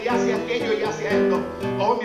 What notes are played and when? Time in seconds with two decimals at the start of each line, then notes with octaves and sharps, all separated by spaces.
0.10 D#3 G3 B3
0.36 E3
0.60 G#3 C#4 F#4
0.85 D#3
1.10 G3 B3
1.35 E2
1.60 B2 G3